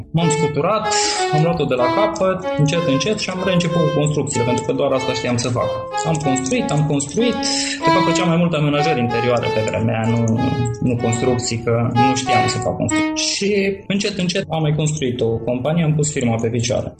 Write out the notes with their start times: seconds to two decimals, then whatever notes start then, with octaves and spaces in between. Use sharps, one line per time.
0.21 A4
0.84 G#4
1.17 F#4
1.80 E4
2.43 C#4
2.75 C5
3.39 C5
3.71 C5
4.34 A4
4.97 A4
5.60 C5
5.92 G#4
6.24 F#4
6.56 C#4
7.20 C#4
7.82 E4
8.78 F#4
9.10 G#4
9.42 A4
10.05 A4
10.38 G#4
11.00 F#4
11.96 G#4
12.28 F#4
12.91 D#4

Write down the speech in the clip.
M-am scuturat, am luat-o de la capăt, încet, încet și am reînceput cu construcțiile, pentru că doar asta știam să fac. Am construit, am construit, de fapt făceam mai multe amenajări interioare pe vremea nu, nu construcții, că nu știam să fac construcții. Și încet, încet am mai construit o companie, am pus firma pe picioare.